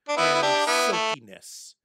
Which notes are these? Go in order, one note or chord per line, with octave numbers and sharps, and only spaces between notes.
D4
B3 E4
E4
D4 G4
B3 E4
A3